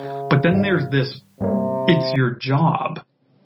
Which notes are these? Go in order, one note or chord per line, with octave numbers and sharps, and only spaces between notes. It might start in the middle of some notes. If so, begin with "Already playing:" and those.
Already playing: C#3
G#2 D#3 G3
G#2 C3 G3 A#3 C#4